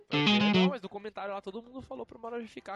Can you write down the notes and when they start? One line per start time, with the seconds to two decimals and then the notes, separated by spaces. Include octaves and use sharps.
0.14 D3
0.27 G#3
0.41 G#3
0.54 F#3